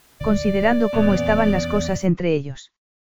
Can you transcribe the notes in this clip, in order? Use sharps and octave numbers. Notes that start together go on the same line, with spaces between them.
D#1 A#1 D3 D5
D#1 E2 A#2 A#3 B3 C#4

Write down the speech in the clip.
considerando cómo estaban las cosas entre ellos.